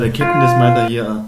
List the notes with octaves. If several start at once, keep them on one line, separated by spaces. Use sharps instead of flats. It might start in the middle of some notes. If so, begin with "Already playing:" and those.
F4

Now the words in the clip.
der Captain ist, meint er hier